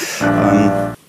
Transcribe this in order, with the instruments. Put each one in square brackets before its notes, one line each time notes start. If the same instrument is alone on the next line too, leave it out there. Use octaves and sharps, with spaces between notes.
[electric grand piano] A#1 D4 F#6 [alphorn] G2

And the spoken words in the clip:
Ähm,